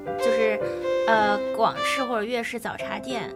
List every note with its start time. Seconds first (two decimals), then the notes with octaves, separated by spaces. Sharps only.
0.20 C5
0.83 C5
1.77 D5